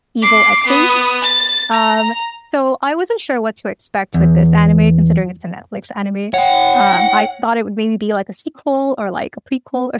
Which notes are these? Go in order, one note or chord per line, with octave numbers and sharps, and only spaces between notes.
D6 C7
B3 D#6
A6
A#5
E2
C#5 F#5 G5